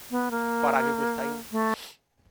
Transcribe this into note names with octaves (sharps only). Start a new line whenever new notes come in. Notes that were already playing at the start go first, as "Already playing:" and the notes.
B3
A#3
A3